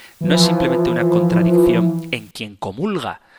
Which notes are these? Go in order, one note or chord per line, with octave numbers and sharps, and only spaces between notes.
E3 F3